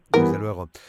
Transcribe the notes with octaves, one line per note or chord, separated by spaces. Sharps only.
E3 G3 B3 A#4